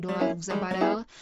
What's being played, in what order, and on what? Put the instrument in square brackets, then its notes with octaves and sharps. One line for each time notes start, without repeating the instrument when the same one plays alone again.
[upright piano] G3
[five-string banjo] A#3 C#4 E4
[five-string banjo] G3 [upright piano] G#3
[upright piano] F#3
[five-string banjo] B3 E4 G#4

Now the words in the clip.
dolarů za barel,